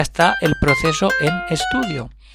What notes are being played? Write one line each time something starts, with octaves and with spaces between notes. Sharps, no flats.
G5
G6
C6
D#6
C5
F4
F#5
F5